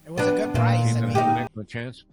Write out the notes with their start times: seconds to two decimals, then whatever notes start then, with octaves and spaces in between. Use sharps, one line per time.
0.18 B3 D4
0.55 A#2
1.15 D#4 G4